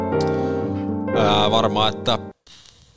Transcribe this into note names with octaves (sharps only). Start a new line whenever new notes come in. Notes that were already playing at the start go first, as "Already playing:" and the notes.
Already playing: F#2 A3 A4 C5
D#3 G4 A#4
C4
G2
A3
C5
D#3 G4 A#4